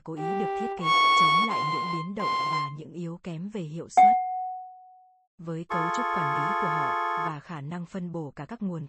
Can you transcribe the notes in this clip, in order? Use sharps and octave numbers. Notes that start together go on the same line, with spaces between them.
G4
C#6
C6
C6
F#5
F4 G#4 A4 C#6